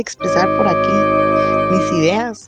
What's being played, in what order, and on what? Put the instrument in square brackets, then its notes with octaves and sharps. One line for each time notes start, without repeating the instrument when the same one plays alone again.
[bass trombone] G#1 [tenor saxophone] D#4 [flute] C#5 [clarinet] D6